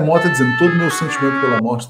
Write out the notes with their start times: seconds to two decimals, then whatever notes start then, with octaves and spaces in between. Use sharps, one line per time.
0.15 A4
0.40 A4
0.66 G#4
0.79 G#4
0.91 F#4
1.08 D4
1.16 C#4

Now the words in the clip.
Mota dizendo todo o meu sentimento pela morte